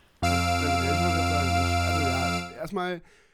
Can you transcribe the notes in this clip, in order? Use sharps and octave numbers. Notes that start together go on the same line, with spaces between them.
F2 F5 E6 D7